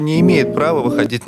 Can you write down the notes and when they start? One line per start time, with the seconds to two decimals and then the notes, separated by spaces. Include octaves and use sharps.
0.15 A#2 F3 G#3
0.79 G#3 B3 D4